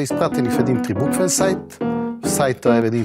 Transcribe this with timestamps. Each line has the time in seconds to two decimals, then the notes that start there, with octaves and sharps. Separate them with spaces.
0.10 E1 D4
0.32 B3
0.45 B3
0.53 D2 D3 F#3 A#3
0.74 B3
0.95 E1 C#4
1.06 B3
1.16 C#4
1.38 E2 D3 G3 B3
1.81 E1 A#3
2.23 E2 D3 G3
2.66 A#3